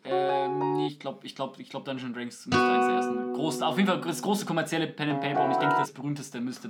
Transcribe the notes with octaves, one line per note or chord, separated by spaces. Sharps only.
F#4
G#5
A#5
B3 F#4
C#3
D3 E3 F#4 G5
A#4 B4 E5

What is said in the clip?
Ähm, nee, ich glaube, ich glaub, ich glaub, Dungeon Dragons müsste eins der ersten großen, auf jeden Fall das große kommerzielle Pen and Paper und ich denke, das berühmteste müsste